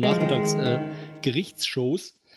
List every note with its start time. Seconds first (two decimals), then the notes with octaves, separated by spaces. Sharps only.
0.03 G#3
0.11 F3
0.20 D#3 G#3
0.66 D#3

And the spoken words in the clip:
Nachmittags-Gerichtsshows, äh,